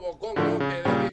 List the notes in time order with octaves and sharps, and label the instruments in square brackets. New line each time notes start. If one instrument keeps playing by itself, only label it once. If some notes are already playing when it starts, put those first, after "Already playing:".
[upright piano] A2 F3 A3 D4 [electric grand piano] D3
[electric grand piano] C#3
[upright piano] A#2 G3 A#3 [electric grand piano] C#3